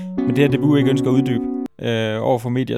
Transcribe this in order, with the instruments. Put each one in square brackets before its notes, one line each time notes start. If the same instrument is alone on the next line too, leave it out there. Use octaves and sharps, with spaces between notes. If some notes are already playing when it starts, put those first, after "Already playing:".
Already playing: [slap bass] F#3
[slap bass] B3 [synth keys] C#4 F#4
[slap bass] B2
[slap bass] B3 [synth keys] C#4 F#4
[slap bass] B3